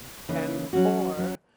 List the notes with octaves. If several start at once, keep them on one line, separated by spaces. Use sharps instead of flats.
C#3 E3 A#3 D#4
F#3 C#4 F#4
F#3 C#4